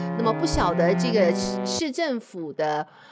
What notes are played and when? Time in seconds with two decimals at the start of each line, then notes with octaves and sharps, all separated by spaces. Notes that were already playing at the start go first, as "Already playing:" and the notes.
Already playing: C#3 F3
0.23 D#3
0.69 C3 F3
1.15 B2 G3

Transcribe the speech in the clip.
那么不晓得这个市政府的